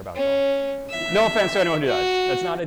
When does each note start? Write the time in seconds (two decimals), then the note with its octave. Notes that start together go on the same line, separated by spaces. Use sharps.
0.15 C#4
0.90 E5
1.85 F#4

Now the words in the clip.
about golf. No offense to anyone who does. That's not a